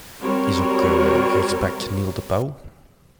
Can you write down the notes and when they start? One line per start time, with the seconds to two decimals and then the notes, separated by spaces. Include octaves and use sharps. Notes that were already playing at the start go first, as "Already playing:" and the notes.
0.22 G3 C4 F#4 A#4 C#5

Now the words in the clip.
Is ook eh, rechtsback Niel de Pauw,